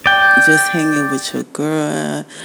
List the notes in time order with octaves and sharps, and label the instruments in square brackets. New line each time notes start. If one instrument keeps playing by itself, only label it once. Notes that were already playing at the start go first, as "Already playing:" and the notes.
[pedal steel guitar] D5 G5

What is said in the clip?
just hanging with your girl,